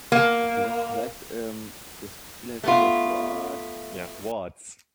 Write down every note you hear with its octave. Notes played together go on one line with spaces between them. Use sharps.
A#3
A3 B3 F4